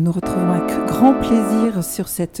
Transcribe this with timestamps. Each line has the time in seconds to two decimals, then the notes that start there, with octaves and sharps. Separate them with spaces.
0.23 A3 C4 D#4 F#4 D5 E5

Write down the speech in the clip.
nous retrouvons avec grand plaisir sur cette